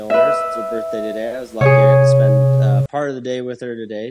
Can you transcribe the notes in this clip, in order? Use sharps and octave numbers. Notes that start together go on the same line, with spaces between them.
B4 E5
C3 G#4 C#5